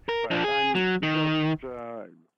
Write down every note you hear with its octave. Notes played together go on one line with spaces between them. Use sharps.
A#4
F3 D4
G#4
F#3
D#3